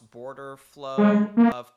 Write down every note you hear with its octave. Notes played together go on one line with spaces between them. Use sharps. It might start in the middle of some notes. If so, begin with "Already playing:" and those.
G#3
A#3